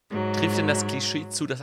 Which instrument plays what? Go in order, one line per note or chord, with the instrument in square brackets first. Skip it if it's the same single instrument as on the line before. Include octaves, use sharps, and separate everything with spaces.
[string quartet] G#2 F#3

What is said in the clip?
Trifft denn das Klischee zu, dass